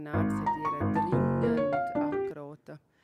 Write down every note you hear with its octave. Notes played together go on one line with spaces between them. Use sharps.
G#1
A#5
C#6
G#1
A5
F#1
A#3
C#5
F5
D4
G4